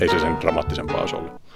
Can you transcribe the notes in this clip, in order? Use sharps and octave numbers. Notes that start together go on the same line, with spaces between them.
E2 C#3 F#3 B3 A#4 A#5
A4 A5
D3 F#3 B3 G#4 G#5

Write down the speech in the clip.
Ei se sen dramaattisempaa olisi ollut.